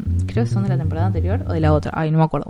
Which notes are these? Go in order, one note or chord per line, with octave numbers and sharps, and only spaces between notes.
F2
F#2
A#2
A#2
C3
F#2
G#2
F2
F#2
F#2
F2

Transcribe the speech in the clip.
creo que son de la temporada anterior o de la otra, ay, no me acuerdo,